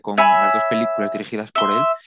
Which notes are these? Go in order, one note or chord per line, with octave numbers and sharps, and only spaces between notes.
C#5 E5 G#5 B5
E5 C6